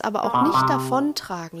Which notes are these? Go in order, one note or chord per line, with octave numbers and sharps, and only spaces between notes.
A#3
B2
G3
C3